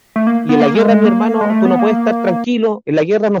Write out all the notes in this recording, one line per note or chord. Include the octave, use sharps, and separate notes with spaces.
A3
A#3
B3
A#3
G#3
G#3
A#3
G#3
A3
B3
A#3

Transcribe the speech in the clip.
y en la guerra, mi hermano, tú no puedes estar tranquilo, en la guerra no